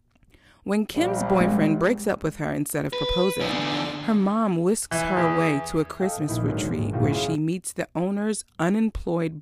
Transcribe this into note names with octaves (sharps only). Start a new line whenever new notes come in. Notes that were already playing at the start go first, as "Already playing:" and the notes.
A#1 G3
G#3
B4
E2 D3
E3
E2
A4 D#5 F5 G5
A#1 D#3 E4 D#5
G#2 D3 D#3 F#3
G#1
A#1 E2 G#2 F4 F#4 G5
C#3 E4 G#4 F5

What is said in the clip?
When Kim's boyfriend breaks up with her instead of proposing, her mom whisks her away to a Christmas retreat where she meets the owner's unemployed